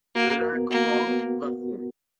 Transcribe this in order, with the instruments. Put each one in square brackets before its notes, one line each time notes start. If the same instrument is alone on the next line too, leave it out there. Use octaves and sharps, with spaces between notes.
[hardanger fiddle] A#3 [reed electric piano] F#4
[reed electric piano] A#4
B3
[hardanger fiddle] A#3 [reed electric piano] F#4
[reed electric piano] F#4
B3